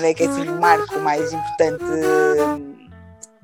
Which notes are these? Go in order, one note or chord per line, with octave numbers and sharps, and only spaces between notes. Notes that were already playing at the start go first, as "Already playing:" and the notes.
C#4
F4
G#4
G4
B4
G#5
B4
F4
F#4
D4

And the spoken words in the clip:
né, que é assim o marco mais importante. Uh,